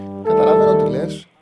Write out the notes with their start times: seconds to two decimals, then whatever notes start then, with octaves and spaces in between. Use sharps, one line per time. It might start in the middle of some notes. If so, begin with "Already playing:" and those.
Already playing: G2 G3
0.26 D#2 D#3 G3 A3 A4